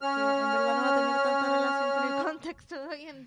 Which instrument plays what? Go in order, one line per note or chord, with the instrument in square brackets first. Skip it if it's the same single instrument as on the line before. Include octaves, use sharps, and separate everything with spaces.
[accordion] C#4 F6